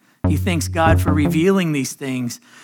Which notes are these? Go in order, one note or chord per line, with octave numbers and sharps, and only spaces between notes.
F#2
G#2
F#2
F#2
F2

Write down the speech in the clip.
He thanks God for revealing these things